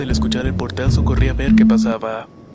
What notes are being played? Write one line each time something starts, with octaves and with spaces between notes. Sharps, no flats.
D2
F#2
D#2 A2
A#1 E4
A3